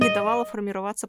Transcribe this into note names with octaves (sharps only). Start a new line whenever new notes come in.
D#5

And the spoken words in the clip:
не давало формироваться